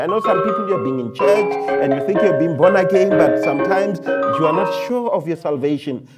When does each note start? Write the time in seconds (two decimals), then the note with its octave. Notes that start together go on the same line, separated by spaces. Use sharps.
0.09 C#6
0.24 G4 A#4 C#5 E6
0.48 D#6
0.71 G4 B4
1.19 C#4 G#4 B4 B5
1.36 G#5
1.51 G5
1.68 C#4 G#4 C#5 G5
1.91 E5
2.15 E4 G4 C#5 D#5
2.63 G4 B4 C#5
2.94 D#5
3.11 D#4 G#4 C#5 D#5
3.19 E5
3.26 D#5
3.43 G#5
3.59 C#4 E4 G4 C#5
4.06 C#4 E4 A#4 C#5
4.23 D#6
4.33 C#6
4.44 B5
4.53 E4 A#4 C#5 A#5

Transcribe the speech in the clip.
I know some people you are being in church and you think you are being born again, but sometimes you are not sure of your salvation.